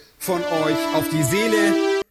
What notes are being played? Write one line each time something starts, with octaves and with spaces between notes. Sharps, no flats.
D4
E4
E4
G4